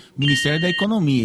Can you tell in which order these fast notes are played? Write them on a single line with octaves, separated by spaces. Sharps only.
F7 G7 A#6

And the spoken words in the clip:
Ministério da Economia.